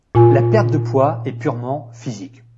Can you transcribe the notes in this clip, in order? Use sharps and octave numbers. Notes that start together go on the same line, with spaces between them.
A#2 F4 G#5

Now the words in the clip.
La perte de poids est purement physique.